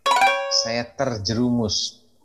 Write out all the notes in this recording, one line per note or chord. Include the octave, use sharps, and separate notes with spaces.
C#5
B5
F#5
G5
C#5